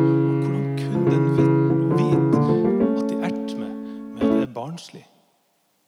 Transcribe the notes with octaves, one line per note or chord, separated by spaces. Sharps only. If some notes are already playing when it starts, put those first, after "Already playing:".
Already playing: C#3 E3
F3
C#3 E3
C#3 E3
C#3 E3
D3 F3
C#3 E3
A#2 D3
F3 A3
G3 A#3
A3 C#4
A3 C#4
E4